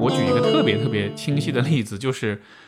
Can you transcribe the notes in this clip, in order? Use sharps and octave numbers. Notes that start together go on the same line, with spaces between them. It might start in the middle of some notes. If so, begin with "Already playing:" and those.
Already playing: D3 F3 A#3 D#4 F#4
C4
B3
A3
A#2 F#3 A#3 C#4 F#4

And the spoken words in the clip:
我举一个特别特别清晰的例子，就是。